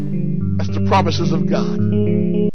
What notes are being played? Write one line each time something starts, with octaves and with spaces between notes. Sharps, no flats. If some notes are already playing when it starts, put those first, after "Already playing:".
Already playing: D3 G3
F3
G2
G2 G3
D3
G3
F3
F3 G#3
G#2
G#3
F3
G#3